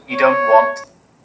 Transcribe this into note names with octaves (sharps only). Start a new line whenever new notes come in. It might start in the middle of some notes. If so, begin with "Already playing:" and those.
C#5